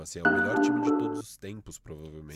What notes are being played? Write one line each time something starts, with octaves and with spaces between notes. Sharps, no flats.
A#3 D#4 G4 F#6
A#3 D4 G4
D4 F#4 A4